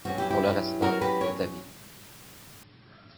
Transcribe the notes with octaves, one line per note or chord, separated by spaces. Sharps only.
G2 F#3 C#4 F#4
E4 G4
E4 G4
G2 F#3 C#4
G2 F#3 C#4 F#4 A#4
G4 B4
F#3 C#4 A#4 C#5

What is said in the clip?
pour le restant de ta vie.